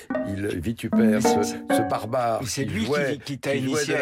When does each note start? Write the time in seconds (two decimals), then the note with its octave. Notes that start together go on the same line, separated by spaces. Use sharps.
0.10 C4 D#5
0.93 A3
1.24 A#3 D4 A#4 D#5 F#5 A5
1.70 C#4 C5 C#5 F#5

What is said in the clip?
il vitupère ce, barbare c'est qui lui qui- jouait, qui t'a qui jouait initié à